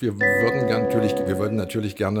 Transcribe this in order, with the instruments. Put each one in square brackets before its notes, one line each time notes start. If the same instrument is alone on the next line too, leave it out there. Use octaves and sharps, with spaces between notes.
[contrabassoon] C#2 [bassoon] B3 [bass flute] C#5 [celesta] A6 B6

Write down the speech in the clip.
wir würden gern natürlich, wir würden natürlich gerne